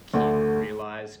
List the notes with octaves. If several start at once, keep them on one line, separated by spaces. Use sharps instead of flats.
D2 D3 A3